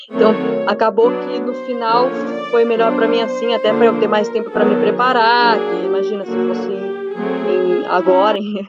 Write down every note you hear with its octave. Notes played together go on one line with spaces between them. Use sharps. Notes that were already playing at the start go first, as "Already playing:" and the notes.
D#3 F#3 A3 C4 C#5
F#3 B3 D4
C5
D3 F3 A#3 C#4 C#5
D5
F#3 B3 D4 C5
D3 F3 A#3 D4
A#4
D#3 F#3 B3 A4
G#4
F#3 A#3 D4 G#4
G4
D3 F#3 A#3 F#4
G4
F#3 A3 C4 G#4
C#4 E4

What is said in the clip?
Então, acabou que no final foi melhor para mim assim, até para eu ter mais tempo para me preparar, que imagina se fosse em, em agora